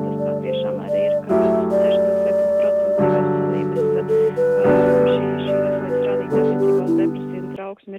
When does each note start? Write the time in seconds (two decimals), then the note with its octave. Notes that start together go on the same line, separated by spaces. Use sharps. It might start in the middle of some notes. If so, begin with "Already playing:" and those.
Already playing: G2 D3 A3
0.19 D5
0.46 C5
0.88 D5
1.29 F#2 F#3 A3 E4 G4 E5
1.71 D5
2.97 G2 D3 F#3
3.76 B4
3.81 A4
4.08 A4
4.37 B4
4.64 F#2 D3 G3 B3 D4
5.47 D5
5.90 B4
6.31 D3 G3 B3 A4
6.59 G4
6.87 E4